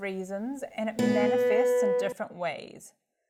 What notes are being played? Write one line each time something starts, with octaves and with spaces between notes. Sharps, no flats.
B3